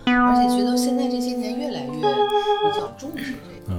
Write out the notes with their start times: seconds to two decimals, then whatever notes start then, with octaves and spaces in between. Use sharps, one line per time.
0.07 B3
2.03 G#4 G#5